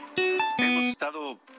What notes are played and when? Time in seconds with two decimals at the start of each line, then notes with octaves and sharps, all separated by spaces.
0.18 F#4
0.40 A5
0.59 B3